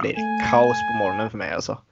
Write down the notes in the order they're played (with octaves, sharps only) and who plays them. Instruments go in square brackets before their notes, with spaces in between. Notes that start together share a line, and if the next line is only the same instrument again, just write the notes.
[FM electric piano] A3 [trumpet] G#5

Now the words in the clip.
blir det kaos på morgonen för mig alltså.